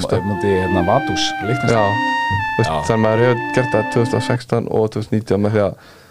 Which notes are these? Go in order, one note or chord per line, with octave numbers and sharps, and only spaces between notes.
F4 A5
D#4
G5
D#4
D4 F5
C4 A#5
A5
A#5
F4
D4 A5
C4
A5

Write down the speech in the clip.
múti hérna Vadús, já, þú veist, Já. þannig að maður hefur gert það 2016 og 2019 með því að